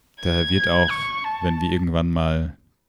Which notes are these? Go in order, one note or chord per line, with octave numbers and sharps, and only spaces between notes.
G#6
C#6
A5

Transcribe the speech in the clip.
da wird auch, wenn wir irgendwann mal